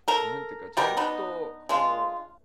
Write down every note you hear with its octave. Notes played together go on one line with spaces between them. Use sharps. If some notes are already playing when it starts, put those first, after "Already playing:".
A4 A#4
B2 G3 G4 A#4
B3 D4 D#4
G#3 D4 F4